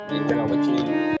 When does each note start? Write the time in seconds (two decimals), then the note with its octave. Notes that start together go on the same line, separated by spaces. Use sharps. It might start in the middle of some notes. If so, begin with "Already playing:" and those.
Already playing: G#3
0.09 D3 D4
0.29 D3
0.48 G#3 D4
0.68 F3
0.86 G#3 D#4